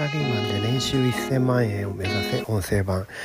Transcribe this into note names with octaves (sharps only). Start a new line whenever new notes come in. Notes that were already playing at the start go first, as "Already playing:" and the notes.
Already playing: G#4
A#2 G#3 B3 F#4
G#3 B3 F4
G#3 B3 F4 F#4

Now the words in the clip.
ラリーマンで年収1000万円を目指せ音声版